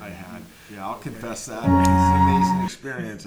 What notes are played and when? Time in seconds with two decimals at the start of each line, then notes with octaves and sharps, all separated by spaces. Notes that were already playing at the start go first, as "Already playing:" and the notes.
1.64 F2 F#3 C#4 A#5